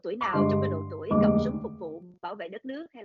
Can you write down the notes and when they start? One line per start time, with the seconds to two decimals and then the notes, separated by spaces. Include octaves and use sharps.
0.21 D6
0.33 G2 D3 G#3 C6
1.11 F1 D#2 D3 G#3 D6